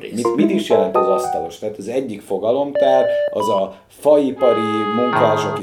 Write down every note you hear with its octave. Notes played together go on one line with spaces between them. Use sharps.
F4 A#4 C6
G#3 D#4 E4
A4 A#4 C5 E5 G#5
F#4 B4 D#5 G5 A5 D#6
F#5 G5
D5
B5
G#4
A2 D#3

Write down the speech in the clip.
rész. mit, mit is jelent az asztalos? Tehát az egyik fogalomtár az a faipari munkás, aki